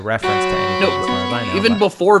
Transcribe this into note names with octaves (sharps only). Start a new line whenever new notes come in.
F#3 C4 F#4 B5 C#6
B3 C#5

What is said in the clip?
reference to anything No, as far as I know. Even but- before